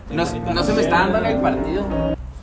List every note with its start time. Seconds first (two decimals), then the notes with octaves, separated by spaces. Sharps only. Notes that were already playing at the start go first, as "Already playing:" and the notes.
0.10 A#2
0.26 F3
0.43 A#2
0.59 D3 C4 D4
0.76 G3
0.92 F#2
1.09 F#2
1.25 D3 C4 D4
1.41 G3
1.57 F#2
1.74 F#2
1.90 E3 C#4 D#4